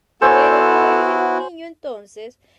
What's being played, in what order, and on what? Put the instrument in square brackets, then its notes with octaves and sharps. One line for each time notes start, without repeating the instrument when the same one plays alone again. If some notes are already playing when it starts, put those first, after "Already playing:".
[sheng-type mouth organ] B3 E4 F#4 [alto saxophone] A4 [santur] C5 C#5 E6 [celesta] G#5